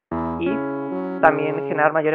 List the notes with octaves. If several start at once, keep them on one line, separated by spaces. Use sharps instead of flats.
E2 E4
C#3 C#4 E4
F#3
C#3